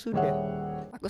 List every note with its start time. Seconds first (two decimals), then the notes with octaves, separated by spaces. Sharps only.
0.13 D#1 G3 G#4 C#5 E5 F#5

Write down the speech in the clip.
sudah. Aku